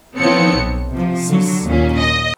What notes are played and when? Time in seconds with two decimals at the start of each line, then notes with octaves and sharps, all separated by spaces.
0.18 F3 B3 C4 A4 C#5 C#7
0.55 B1
0.92 C3 F3
1.29 D3 F#3
1.64 D#2 A#2 C#4
1.98 D#5